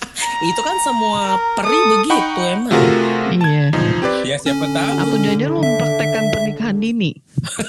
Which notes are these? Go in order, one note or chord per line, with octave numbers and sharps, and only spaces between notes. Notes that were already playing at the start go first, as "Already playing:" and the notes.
A#5
A#4
A4 D#6
D#4 F#5 G5 B5 C#6
C3 A3 F4 F#4 G#4 A#4
A5 G#6
E2 F3 D#4
C4 G4 B4 D5
D3 C#4
E5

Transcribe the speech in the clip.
Itu kan semua peri begitu emang. Iya. Ya siapa tahu. Atau jangan-jangan lu mempraktekkan pernikahan dini?